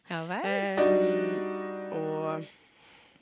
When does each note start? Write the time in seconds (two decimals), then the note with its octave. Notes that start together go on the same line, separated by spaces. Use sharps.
0.77 G3 D4 D#4 F#4 D5 D#5